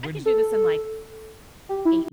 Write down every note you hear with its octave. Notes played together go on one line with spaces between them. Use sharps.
A4
G4
E4